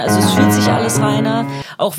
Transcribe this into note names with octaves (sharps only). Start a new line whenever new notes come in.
G#2
F#2
G#2
A#2
C#3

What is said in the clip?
also es fühlt sich alles reiner. Auch